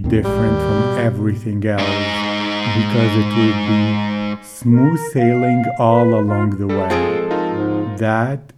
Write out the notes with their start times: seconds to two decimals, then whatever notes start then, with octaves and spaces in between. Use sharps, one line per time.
0.04 D#2 A#2 C4
0.25 A#1 G3 G#3
0.47 D#2
0.77 B2
1.78 G#2 D#4
4.71 A#4
5.18 F5
5.87 B4
6.26 F4
6.69 G3 A4
6.90 F3 G#3 C4 F4 G#4 D7
7.31 D#4 F4 A#4
7.51 G#2